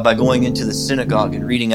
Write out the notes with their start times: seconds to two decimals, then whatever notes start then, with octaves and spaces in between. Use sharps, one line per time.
0.17 G2 D3 F3 A3 C4
1.07 F#2 D3 F3 A#3 D#4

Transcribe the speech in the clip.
by going into the synagogue and reading